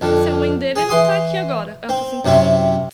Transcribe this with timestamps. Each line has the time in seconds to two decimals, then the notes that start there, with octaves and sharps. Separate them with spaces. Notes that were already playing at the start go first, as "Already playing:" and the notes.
0.01 F2 D3
0.76 G#4 G#5
0.89 E3 C6 D#6
1.89 C4
2.25 F#2 C3 C4 E4